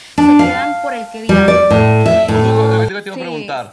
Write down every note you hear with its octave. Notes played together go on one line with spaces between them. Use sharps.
D4
F5
G3
D5
A2
E5
A2